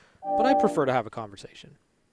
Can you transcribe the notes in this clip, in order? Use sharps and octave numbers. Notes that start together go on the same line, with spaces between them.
C3 F3 A#3 D4 D5 G5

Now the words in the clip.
but I prefer to have a conversation.